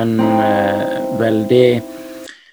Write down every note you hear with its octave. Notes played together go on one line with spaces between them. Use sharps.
C4 D#4 E4